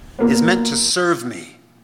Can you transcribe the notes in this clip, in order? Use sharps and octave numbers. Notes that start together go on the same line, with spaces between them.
A#2 A#3 B3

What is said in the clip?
is meant to serve me